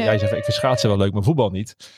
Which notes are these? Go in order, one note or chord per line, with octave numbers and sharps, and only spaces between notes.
D#5
C#5
D5
D5
D#5
C#5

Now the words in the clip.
Jij zei, ik vind schaatsen wel leuk, maar voetbal niet.